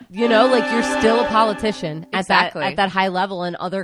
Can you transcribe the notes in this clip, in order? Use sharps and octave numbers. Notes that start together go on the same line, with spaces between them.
C4 D4 G4 D5 G#5 A5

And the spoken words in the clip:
You know, like you're still a politician at that at that high level, and other